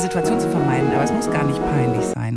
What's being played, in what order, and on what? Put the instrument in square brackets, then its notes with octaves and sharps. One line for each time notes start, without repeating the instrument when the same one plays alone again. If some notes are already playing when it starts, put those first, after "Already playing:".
Already playing: [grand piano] F#4 A#4
D#3 F#3 A#3 E4
E3 A#3 E4 F#4
F#4
G#4
B2 A#3 D#4 G#4
E3 G#3 B3 D#4
F#3 A#3 E4 F#4 A#4
F#3 A#3 D#4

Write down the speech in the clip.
Situation zu vermeiden. Aber es muss gar nicht peinlich sein,